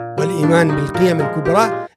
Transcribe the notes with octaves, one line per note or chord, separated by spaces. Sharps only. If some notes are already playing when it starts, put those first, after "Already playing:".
Already playing: A#2
G3
G2 D4
D#3 G3 D#4
A#2 A#4
F3 G#3 A#4
A#2 G4
F4
G#3